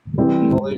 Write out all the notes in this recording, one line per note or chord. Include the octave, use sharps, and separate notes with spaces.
C3 E3 G3 C4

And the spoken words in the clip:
Okay